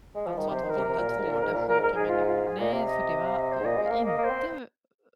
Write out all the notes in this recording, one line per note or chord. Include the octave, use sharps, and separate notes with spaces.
G#3
F3
D#3
C3 C5
D#3
A#4
C3
C3
A#2
A#2
G#2
A#2
G#2
A#2
A#2 A#4
G#2 A#4
G#2 G#4
F4
F4
G#4
A#2 D#5
C3 F5
D#5
F5
D#5
C5
G#2
A#2 D#5
G#3
F5
A#3
A#3 D#5
A#3
C5
C4